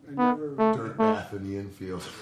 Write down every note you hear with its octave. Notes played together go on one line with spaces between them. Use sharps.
B3
A3
A3